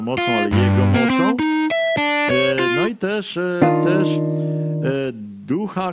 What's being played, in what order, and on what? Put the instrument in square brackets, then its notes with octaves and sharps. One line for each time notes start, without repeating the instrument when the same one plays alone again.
[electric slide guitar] F4
G2
A#3
C4
D#4
E5
D4
C#5
F4
[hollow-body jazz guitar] D#3 D4 D#4 F4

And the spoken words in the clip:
mocą, ale jego mocą. E, no i też, też ducha,